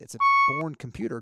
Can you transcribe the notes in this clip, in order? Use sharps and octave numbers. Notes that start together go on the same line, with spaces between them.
C#6